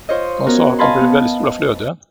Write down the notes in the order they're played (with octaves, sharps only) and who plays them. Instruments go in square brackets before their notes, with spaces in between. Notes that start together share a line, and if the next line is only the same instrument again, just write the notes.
[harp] F4 C5 C#5 D#5
B3 C#4 F#4 A#4 G#5
D#5 F5 G#5 A5 B5 C6
B3